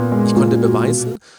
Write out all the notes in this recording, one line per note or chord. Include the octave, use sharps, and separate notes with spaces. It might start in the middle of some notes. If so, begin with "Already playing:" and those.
Already playing: A#2 B3
G#3
A#2
F#4
B2